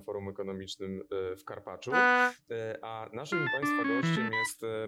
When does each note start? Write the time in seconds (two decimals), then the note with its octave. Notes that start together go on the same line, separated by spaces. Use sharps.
1.93 B3 F#6
3.32 F4
3.47 A5
3.63 D4
3.84 C#4
4.03 E3
4.16 A3
4.33 B5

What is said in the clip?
forum ekonomicznym w Karpaczu. A naszym i Państwa gościem jest